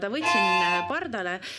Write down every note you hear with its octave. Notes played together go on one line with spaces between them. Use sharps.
F4 A5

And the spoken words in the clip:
ta võtsin äh, pardale